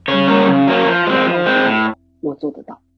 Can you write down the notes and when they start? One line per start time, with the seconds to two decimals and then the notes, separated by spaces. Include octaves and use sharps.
0.08 C#3 C#5
0.28 F#3 A#3 C#4
0.47 C#3
0.67 F#3 A#3 C#4
0.87 F3
1.06 G#3 C4
1.26 F3
1.46 G#3 C4
1.66 A2